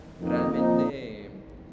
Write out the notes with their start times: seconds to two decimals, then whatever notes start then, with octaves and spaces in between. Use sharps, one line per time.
0.20 F2 D#3 A#3 D#4
0.51 A#2 F3 C4 D#4